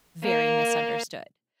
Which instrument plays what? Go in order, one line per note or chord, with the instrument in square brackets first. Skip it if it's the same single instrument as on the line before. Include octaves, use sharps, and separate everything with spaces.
[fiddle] A#3